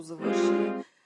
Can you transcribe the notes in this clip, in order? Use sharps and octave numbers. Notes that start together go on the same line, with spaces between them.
G3 G#3 C4 F4